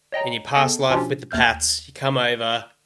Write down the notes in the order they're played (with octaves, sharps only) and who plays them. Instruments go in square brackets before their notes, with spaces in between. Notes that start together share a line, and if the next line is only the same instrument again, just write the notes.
[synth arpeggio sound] C#5 D#5 G5 A#5
B3 G#4 A4 D#5 F#5 A5
B2 F3 C#4 D4 F4 G4
D#2 A3 F6 G6